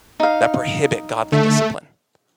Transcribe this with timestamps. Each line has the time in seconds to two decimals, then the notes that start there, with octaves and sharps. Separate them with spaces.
0.20 D#4 F5
1.32 D3 A3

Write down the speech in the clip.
that prohibit godly discipline.